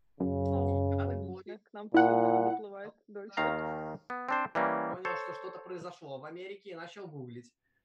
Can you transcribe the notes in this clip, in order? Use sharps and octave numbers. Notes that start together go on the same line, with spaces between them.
F#2 C#3
A#2 E4 F#5
D#2 D#3 F5 A#5
B3
C4 D4 C5
E3 G3 A#3 C#4
A4 C5 C#5